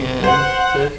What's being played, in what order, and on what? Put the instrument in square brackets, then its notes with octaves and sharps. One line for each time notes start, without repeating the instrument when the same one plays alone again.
[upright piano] C5 [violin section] F#5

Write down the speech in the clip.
Yeah. do. So if